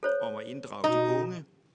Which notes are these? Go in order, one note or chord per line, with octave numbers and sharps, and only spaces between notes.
A4 C5 C#5
B2 D#4